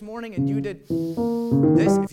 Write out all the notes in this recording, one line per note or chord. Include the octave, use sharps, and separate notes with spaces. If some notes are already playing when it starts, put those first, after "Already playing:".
C#3
E3
A#3
C#3
D#3
E3
G3